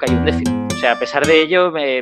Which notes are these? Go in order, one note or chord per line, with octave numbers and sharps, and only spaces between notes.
E2
G#2
D5
D#4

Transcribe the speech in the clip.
que hay un déficit. O sea, a pesar de ello,